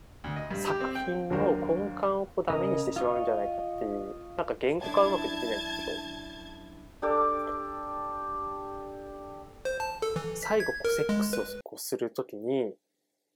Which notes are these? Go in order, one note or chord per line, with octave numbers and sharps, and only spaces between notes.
D2
D#5
G2
G4
C4
G5
D#2 F#3 D4 F#4 A#4 C5
C#3 A#4 D#5 D#6
F4 D#5 C#6
F#2 D4 E4 A5 G#6 A6
D4 G4 A4 D6
C5
A5
A4
E3
B6
G#6
A#4
G#3
B4